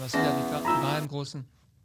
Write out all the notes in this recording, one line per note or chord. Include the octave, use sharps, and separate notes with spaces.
E2 C#4 F#5
D#4 F4 G#5 A#5 B5 E6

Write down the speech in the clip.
Das sind ja die, die beiden großen